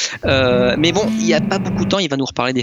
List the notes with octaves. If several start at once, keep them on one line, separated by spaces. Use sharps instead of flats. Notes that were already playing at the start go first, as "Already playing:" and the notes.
F2 A2 C3
A1 E3 G3
B2
A3
A#2 C#3 F3 G3
G1 G3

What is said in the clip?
Euh, mais bon, il n'y a pas beaucoup de temps, il va nous reparler des